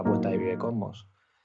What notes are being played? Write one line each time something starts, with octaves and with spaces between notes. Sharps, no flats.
A2 F#3 A#3 D#4